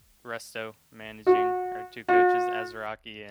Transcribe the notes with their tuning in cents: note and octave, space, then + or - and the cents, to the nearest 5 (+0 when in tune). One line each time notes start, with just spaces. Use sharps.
F#4 -25
F#4 -45